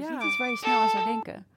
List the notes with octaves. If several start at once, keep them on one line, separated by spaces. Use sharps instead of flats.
D6
A4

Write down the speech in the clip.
Het is Ja. niet iets waar je snel aan zou denken.